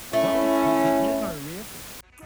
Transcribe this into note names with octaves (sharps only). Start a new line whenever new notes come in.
A3 C#4 E4